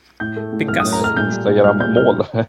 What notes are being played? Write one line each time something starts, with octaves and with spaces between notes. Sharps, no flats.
A2 G6
A3
A2
A3 F6
D#6
A2
A#5
A3 F6
A#2 G6
G3
A#2
G3 F6
A#2 G6
G3 F6